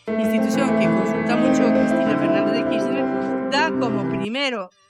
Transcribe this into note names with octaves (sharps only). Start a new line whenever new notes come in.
A3
A3
C4
E3
A3
E3
A3
A3
D#4
C4
A3
C4
E4
D3
E4
G3
C4
E4
G3
C4
G3
C4
G3
G3
C3
C3
E3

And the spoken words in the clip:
institución que consulta mucho Cristina Fernández de Kirchner, da como primero